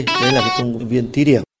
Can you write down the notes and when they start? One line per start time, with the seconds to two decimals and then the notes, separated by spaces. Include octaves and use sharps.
0.08 E4
0.16 F#4
0.23 G4
0.31 G#5
0.39 F#4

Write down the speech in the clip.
đấy là cái công viên thí điểm.